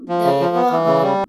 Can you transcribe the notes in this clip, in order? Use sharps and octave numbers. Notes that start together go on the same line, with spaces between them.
F3
C#3
F3
B3
E3
C#3
G3